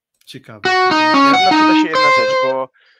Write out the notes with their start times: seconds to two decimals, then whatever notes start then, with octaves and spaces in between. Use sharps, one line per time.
0.65 F#4
0.91 D#4
1.14 C#4
1.33 F#5
1.51 D#4
1.95 C5